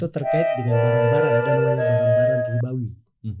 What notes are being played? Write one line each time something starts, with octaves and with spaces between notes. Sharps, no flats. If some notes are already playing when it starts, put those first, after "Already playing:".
D#5 E5 G5
A#4 B4 D5 A5
D#5 G#6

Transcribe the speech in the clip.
itu terkait dengan barang-barang. Ada namanya barang-barang ribawi.